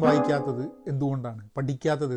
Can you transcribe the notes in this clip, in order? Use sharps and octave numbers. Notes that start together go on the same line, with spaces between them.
B3 C4 D4 G#4